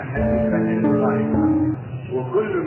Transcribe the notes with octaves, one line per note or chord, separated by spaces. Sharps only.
A#1 D#2 G#2 A3 D5
F3 E4
D4 G#4
F#2 C4 C#4 D#4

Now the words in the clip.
حد المثل القائم. وكل